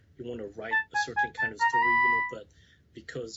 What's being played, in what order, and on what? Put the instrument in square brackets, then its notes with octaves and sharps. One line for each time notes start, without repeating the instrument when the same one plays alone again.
[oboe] A5
G#5
G#5
A5
A#5
A#5
B5